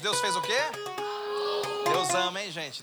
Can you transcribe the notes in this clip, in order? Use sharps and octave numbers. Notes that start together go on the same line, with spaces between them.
B4
B4
A#4
G#4
F#4
G#4
G#4
F4
F#4
F4